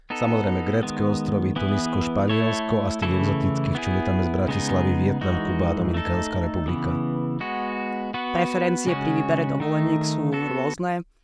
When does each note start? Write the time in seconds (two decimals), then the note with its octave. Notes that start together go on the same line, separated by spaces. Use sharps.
0.10 B3 D#4 A4
0.83 D#3 G#3 B3
1.56 E3 B3 E4 G#4 B4
2.29 A3 E4 A4 C#5
3.02 C#3 E3 A3 E4 A4
3.75 B3 E4 G#4
4.48 C#3 G#3 B3 D#4 G#4
5.21 E3 G#3 D#4 F#4
5.94 A3 D#4 A4
6.68 C#3 E3 B3
7.40 G#3 B3 F#4
8.14 B3 F#4 B4
8.86 C#3 G#3 C#4 F#4
9.60 D#3 A3 D#4
10.33 B3 F#4 A4